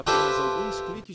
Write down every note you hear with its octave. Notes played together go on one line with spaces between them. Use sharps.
F4 G4 A4 B4 C5 E5